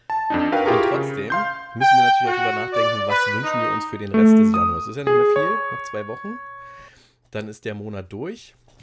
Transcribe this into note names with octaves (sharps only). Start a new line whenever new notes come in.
A5
F2 D4 D#4
F#4 A#4 B4 F5 G5
E4 F4 G4 G#4 A#4 C#6
C#3
F5 C6 G6
G5
F#4
D5
B4
D#4
A3
D#6
G#4
C#5